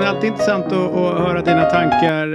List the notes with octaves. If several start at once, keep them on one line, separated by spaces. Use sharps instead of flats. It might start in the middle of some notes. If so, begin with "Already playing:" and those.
Already playing: F#2 C#3 B4 C#5
F#1
B3 D#5
D#3
G#3
D#2
C#4 F5
D#5
B2 F5
G#5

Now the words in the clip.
Det är alltid intressant att, att höra dina tankar.